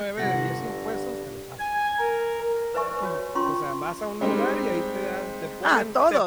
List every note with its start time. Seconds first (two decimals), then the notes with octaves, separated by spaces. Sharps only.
0.17 G1 C3 F#5 A#6
0.60 G2
1.59 G#5
1.99 A#4
2.74 B4 C5 D5 E5 G#5 C#6
3.03 F#4 C#5
3.35 C#4 F4 C6 C#6
4.21 G3 G#3 C4 D#4